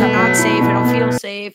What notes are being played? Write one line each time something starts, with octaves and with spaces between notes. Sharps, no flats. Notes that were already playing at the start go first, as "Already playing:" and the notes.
Already playing: B2 A3 B3
F#3
E4
B2
B3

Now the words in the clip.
I'm not safe. I don't feel safe.